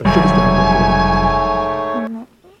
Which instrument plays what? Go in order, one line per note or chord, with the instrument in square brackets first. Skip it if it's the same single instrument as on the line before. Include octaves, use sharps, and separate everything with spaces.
[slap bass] F1 F#3 G3 [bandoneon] G#2 A3 C#5 [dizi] G#5